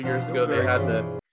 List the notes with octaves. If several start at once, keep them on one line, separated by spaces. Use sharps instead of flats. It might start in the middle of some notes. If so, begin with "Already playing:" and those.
B2 F3 D4 C5 F5 B5
G2 C#5 D5 B6
E3 F4 G#4 C5 D5 B5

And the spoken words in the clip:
years Still ago they had cool. the